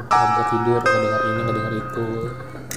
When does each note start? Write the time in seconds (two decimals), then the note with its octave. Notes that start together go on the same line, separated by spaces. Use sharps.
0.11 F#5 G#5 A#5 D6 E6
0.86 C5 D#6 G6